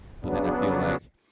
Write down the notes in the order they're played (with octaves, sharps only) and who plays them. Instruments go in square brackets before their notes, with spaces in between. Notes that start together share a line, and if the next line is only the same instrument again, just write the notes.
[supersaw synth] C#3 F#3 B3 D4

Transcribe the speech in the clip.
But then I feel like